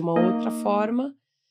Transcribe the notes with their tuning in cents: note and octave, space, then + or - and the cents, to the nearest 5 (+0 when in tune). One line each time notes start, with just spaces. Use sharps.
A#3 -10 D#4 +0 D#5 +0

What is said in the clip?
uma outra forma,